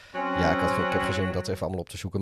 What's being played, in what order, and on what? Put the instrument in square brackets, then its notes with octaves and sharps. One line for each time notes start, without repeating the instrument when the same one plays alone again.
[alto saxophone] F#3 [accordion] C4 C#4